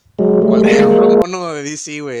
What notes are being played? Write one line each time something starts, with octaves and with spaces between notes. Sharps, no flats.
F#3 G#3
G3 A3
G#3 A#3